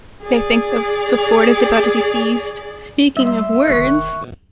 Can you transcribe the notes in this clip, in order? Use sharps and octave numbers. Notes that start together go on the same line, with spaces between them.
G#4 D5
G3 E5 C6
F1 D#3 C#6 F#6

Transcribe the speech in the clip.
they think the the fort is about to be seized. Speaking of words,